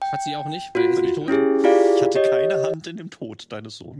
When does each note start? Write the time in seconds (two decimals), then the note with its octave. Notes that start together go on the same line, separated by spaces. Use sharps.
0.02 G5
0.75 F4 F#4
1.28 C#4 E4 G4 G#4
1.64 E4 F4 G4 G#4 D5 F5
2.15 G4 C#5 D#5